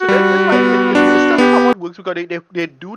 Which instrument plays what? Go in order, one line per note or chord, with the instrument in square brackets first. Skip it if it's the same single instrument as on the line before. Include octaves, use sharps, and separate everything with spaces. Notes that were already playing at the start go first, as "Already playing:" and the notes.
Already playing: [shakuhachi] F#4
[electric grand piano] G3
B3
[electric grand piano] D4 [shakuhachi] F#4
[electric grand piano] B3 [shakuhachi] G4